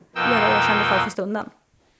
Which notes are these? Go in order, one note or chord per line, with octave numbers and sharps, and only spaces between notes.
F2 B2 A#3 D#4 G5 E6